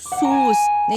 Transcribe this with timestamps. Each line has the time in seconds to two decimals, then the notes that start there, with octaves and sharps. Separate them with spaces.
0.05 D6
0.12 F#5
0.18 G5
0.24 A#5
0.31 G#5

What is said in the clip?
SUS, né?